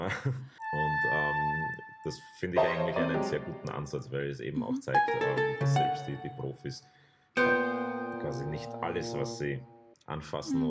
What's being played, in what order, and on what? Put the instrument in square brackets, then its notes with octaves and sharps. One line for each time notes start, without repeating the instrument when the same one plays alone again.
[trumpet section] A5
[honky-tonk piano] G4 C5 C#5 D#5 F5 A5
C4 D5 D#7
F#3 G#3 G4
[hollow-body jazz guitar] G#5
A#4
A4
A4
C#3
F#5
[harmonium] A#2 [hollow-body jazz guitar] B3 [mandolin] C5 G5